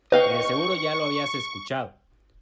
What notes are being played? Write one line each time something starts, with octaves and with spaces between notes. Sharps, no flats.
B4 D#5 F5 G5 C#6